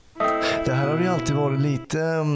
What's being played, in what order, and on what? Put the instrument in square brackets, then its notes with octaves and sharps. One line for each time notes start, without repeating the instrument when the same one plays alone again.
[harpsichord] A3 C4 [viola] E4 [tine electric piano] D#5 E5 [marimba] D#6
[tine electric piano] B2 [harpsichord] F#5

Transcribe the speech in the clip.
Det här har ju alltid varit lite